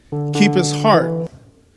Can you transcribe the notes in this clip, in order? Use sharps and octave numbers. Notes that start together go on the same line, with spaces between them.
D3
D3
E3